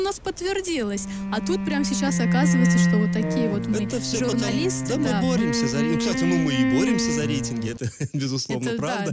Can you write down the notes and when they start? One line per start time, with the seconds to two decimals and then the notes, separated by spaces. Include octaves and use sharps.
0.95 G3
2.07 F3
3.17 D#3
3.54 A#2
3.91 C3
5.02 F3
5.38 A#3
5.75 A#3
6.13 C4
6.49 C4
6.87 A#3
7.23 A#2